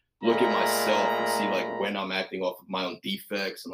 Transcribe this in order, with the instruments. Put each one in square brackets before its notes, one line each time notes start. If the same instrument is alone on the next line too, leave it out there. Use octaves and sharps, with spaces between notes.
[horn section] A#2 G#3 A3 A#5 B5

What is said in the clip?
look at myself and see like when I'm acting off of my own defects and